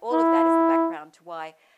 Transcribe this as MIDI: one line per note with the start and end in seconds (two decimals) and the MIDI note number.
0.13 0.91 64